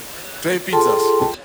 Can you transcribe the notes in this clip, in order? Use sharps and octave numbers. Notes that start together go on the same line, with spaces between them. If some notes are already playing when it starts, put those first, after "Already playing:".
F4 G#4 A4 G5 A5 C6